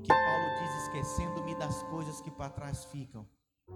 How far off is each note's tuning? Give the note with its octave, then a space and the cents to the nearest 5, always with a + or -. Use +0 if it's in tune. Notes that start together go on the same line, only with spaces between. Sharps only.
C5 -5 A5 +0